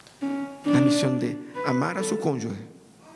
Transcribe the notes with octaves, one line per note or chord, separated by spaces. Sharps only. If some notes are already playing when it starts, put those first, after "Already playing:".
C#4
D4
B4
A4